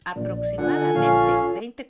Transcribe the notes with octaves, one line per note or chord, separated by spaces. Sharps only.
A#1 D5
D3 F4 A4 F#5 G#5
A#1 C#4 F5